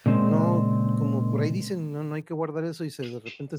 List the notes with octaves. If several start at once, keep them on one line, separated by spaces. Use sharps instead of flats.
A#2 C#3 G#3 C4